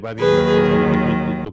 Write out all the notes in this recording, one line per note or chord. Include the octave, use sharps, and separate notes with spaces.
D#2 D#3 F#3 G#4 B4
G#4